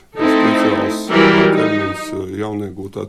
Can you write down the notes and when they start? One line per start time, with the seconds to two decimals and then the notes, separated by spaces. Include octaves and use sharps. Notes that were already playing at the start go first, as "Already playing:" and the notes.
0.17 A3 C4 D#4 E4 A4
1.10 E3 F#3 G3 E4 G4 A#4
1.53 D#4